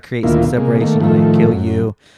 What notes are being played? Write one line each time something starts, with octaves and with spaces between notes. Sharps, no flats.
D2 A#2 D#3 A#3 E4 F4
C3 G#3 A#3
D#3 A3 A#3
A2 D#3 F3 A3
F#2